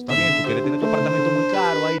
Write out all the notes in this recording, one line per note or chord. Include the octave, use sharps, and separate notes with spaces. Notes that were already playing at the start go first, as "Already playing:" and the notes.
Already playing: B3
D3 E5
D3
G4 C5
D4
A3 C5
D3
D3
D4
G4 B4
D4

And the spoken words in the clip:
Está bien, tú quieres tener tu apartamento muy caro ahí,